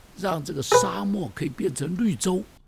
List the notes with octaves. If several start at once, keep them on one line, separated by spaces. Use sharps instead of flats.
G#4 B4